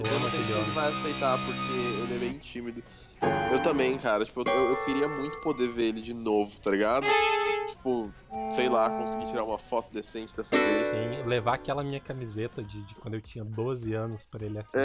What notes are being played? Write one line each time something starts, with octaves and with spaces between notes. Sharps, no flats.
C2 D#6
E2 G2 D3 F4 G#4 C#5 G5
A#4 B4 C#5 G5 C#6 D6 C7
A4
G#4 A4
A3 G5
C4 D4 F#4 A4 B4